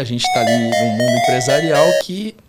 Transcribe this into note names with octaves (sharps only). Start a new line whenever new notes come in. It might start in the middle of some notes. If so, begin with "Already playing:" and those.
F#5
F5
D5 E5
D#5 F5
D#5
E5
F5
E5 F#5
D5 E5
C#5 D#5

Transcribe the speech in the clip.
A gente está ali num mundo empresarial que